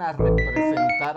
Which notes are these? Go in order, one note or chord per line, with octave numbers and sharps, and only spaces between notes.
A1
B6
D#4
F5
C#7